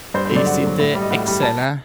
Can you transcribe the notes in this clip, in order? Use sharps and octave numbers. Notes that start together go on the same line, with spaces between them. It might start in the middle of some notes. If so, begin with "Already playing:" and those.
G2 C5
D3 C5
F#3 D5
G2 F#5
D3 F#3
A2
G3
D#5
A2 F#5
G3
A5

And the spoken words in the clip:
et c'était excellent.